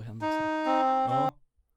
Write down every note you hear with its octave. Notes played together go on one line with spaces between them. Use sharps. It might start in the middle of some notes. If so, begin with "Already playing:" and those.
D#4
C4
C4